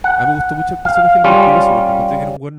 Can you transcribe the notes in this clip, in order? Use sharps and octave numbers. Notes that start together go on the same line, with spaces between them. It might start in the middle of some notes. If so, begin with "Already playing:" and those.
F#5
F5
G3 C#4 F4